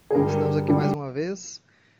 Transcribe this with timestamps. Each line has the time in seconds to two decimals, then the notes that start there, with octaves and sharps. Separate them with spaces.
0.10 G#4
0.15 G2 D3 G3 A#4
0.68 D3 G3